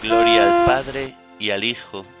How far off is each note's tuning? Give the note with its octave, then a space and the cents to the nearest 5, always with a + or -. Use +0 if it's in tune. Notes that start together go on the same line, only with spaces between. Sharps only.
F4 -20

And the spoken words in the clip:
Gloria al Padre y al Hijo